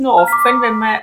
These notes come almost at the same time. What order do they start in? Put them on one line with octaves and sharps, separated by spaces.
F6 A#5 B6 D6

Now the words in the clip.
nur aufgefallen, wenn man,